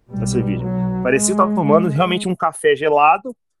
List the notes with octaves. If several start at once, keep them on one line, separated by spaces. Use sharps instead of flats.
B1 B2 G3
F#3
G#3
G#3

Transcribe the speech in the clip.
da cerveja. Parecia que eu tava tomando realmente um café gelado